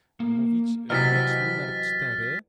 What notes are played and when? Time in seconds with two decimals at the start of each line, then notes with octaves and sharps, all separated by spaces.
0.20 A#3
0.90 C3 E3 F#3 D#5 F6 A6 B6